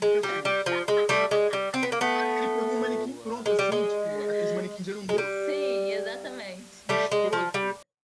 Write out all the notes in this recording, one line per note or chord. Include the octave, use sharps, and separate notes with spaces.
G#3
G3
G3
F3
G#3
G3 A3
G#3
G3
C4
B3
A#3
A3 B3
G#3
G3
G#3
G#3
G3
G3 A3
G#3
F3
G3